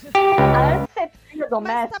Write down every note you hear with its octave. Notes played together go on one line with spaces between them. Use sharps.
G4
C#2